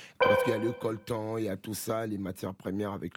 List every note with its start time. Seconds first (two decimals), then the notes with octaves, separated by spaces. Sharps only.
0.20 B4 C5 G5 G6